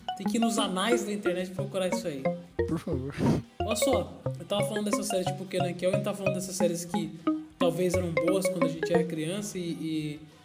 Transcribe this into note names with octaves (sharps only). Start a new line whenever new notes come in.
F#5
G#3
F5
C#4
F4
F4
C#3
A#3 C#5
F3 C5
F2 A#4
F2
A#3
F2 F5
D#5
C#5
F2 C5
C3
C#3 C#5
G#4
C4 C#5
F5
C#3 F#5
C#3 F5
C#3 D#5
C#3 D#5
G#3
G#3
D#4
C4
F#2 C#5
C5
D#4 C#5
C#5
C4 C#5
G#4
F3 A#4